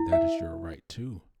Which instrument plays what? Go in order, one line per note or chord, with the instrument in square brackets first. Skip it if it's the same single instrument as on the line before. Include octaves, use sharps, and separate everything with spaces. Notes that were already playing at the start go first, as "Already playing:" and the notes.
Already playing: [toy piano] E4
[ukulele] E5